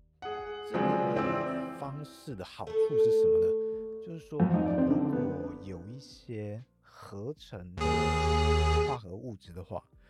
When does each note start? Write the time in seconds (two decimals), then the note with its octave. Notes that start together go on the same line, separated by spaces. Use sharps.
0.22 G#4 F#5
0.74 C#3 F3 F#3 G#3 C4 D4
1.15 E3 C4 D5 E6
2.67 A3 A4
4.40 F2
4.54 D#4
4.66 D5
4.78 C4
4.90 D3
5.13 B3
7.77 D#2 G#4